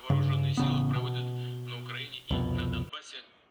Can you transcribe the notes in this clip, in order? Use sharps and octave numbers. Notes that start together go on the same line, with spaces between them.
G2 C#3
A1 C#3 B3
B2
C2 F2 B2